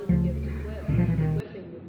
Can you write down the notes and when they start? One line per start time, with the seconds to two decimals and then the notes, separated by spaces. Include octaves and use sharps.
0.09 D2 C#3 F3
0.88 C2 A#2 D3
0.98 F3
1.08 E3
1.18 D#3